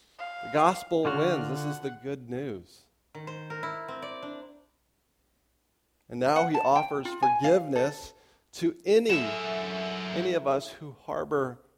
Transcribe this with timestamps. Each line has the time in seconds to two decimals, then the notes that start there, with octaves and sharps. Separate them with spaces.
0.19 F5
1.05 D3 F4 F#4 F6
1.57 F#5
3.15 D#3
3.27 C5
3.50 A#4
3.63 E4
3.88 C4
4.02 D5
4.22 D4
6.36 F#5
6.54 A5
6.76 G5
7.05 F4
7.22 G#5
7.44 F5
7.76 A4
9.10 F#3 E4 G#4 A4 E5 E7